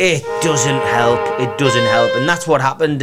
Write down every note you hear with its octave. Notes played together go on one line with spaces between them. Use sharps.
G#3 A#4
C5